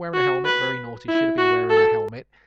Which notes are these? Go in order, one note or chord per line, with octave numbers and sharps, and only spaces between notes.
F#4
B4
E4
F#4
A4